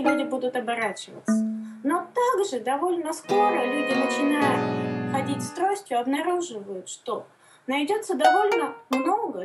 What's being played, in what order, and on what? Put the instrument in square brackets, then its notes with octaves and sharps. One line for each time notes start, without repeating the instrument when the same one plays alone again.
[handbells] D#4 D5 G#5 E6 F6 C7
B6
A3
[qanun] G#3 B3 D6 [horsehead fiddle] C5 D#5
[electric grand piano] A#3 [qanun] B3 F#4
[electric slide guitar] G#2 B2 F#3 [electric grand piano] D4 G#4 A5
[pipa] F#5
A#4
C5